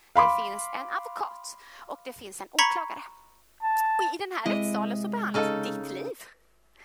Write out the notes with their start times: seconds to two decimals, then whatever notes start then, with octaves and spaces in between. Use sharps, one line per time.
0.16 F5 B5 C6 D6
2.59 A#5 B5 C#6 G#6 B6 C#7
3.63 A5
4.46 C3 G#3 E4 D#5
5.34 C#3 D#4 A4